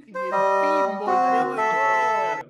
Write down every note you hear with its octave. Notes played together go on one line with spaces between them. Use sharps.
C5
G3 D#5
C4 F#4
A4 E5